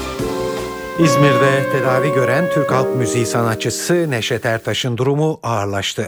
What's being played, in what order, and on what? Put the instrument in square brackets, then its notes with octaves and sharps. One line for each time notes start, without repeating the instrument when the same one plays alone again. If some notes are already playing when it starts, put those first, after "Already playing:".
[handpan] G#3 C#4 F#4 A4 [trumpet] C5
[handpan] B2 F#3 B3 D4 F4 [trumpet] C#5
[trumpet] C5
[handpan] A3 C#4 F#4 A4 [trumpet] C#5
[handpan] G3 A#3 D#4 G4 A#4 [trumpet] D#5